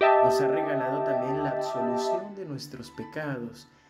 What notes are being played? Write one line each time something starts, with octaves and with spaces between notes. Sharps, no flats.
G4 D#5 E5 A5